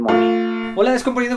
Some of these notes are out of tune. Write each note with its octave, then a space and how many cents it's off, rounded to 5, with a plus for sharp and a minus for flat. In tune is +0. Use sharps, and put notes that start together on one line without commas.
A3 +40 F4 +10